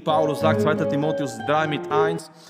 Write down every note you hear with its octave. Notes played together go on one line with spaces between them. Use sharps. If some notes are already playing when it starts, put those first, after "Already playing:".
C#4
A2
G#3
C#4
G5
G5
F3
G#4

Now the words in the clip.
Paulus sagt 2. Timotheus 3 mit 1,